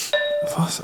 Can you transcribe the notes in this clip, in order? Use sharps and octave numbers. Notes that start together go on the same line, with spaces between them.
D5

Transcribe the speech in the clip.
Was?